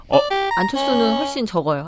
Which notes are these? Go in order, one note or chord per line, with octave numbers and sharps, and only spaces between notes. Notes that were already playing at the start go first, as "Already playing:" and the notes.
D5
G4
A#5
C#4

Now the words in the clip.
어, 안철수는 훨씬 적어요.